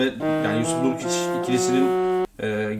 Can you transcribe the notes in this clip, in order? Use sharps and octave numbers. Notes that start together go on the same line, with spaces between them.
D#3
E3
F3
F#3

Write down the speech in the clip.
ve yani Yusuf Nurkic ikilisinin e,